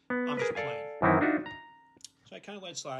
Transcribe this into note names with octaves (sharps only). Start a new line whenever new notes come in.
B3
G#4 A#4 B4
A4 D5 F5 G#5
F#2 D#3 E3 C4 D#4 E4
D4 D#4 F4 F#4 E5
A#5